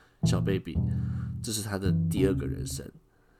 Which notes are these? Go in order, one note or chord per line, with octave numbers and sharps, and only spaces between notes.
G#1 E2 A#2 E3
E2 G2 B2
F#2 E3
D#1 C#2 C3 C#4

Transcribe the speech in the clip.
小 baby，这是他的第二个人生。